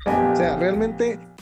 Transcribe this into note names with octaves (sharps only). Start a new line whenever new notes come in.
A#1 B3 G4 G#5